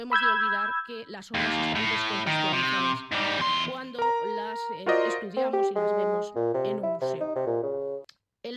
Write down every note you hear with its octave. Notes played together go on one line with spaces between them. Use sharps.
B5 E6 G6 G#6
D#2
A2
D#3
C3
G#2 G3
E2 C6
A#4 A#5
F4 F#4 A#4 C5 D5 D#5
C4
G4
G#3
A#2
C3
E4
C3
D#4
C3
A#2
C#3